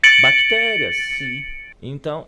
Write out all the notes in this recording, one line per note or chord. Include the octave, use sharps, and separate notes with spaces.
A6 C#7 D7 F#7